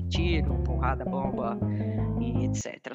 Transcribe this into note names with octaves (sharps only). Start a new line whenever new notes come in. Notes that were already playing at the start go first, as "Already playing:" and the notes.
Already playing: F2
C#2 F#3
F#3
B2 F3
E3
B2
F#3
B2 G3
A3
G#3
G#2 G#3
A3
G#1 A3
A#3
G#2 C4